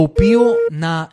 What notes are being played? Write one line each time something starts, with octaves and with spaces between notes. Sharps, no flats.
A#4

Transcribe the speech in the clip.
οποίο να